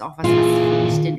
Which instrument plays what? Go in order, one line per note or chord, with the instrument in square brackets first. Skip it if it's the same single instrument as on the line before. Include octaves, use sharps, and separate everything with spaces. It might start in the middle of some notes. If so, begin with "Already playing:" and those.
[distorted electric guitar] A#2 E3 [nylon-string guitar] F4 [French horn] G#4